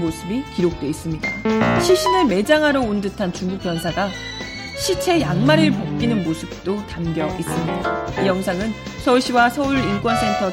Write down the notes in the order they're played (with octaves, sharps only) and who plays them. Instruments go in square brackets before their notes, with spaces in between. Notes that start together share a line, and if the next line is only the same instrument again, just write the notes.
[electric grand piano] C7
A3
A#1
F4
D#5
B5
[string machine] F#6
B6
C#7
C#5
D3
G3
D3
[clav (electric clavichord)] F#3
D#2 D#3 B3
F3 G3 C#4
E4 F4 A4 B4 D5 F5
C3 G3 B3 A5
[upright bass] G#1 C#3 [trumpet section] G#4 F5 C#6
[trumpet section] D5 E5 [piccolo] F#5